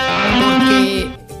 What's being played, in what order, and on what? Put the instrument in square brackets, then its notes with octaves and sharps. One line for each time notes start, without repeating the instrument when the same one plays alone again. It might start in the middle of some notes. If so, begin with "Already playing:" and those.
Already playing: [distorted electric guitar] C4
F3
G3
G#3
B3
C4
C4